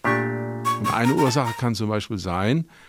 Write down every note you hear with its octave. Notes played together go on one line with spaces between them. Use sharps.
A#2 A3 D4 G4 C#6
C#6
C#6
A#5
A#5
A5
A#5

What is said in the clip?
Und eine Ursache kann zum Beispiel sein,